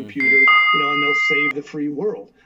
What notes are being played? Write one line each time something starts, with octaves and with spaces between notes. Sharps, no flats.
C7
D#6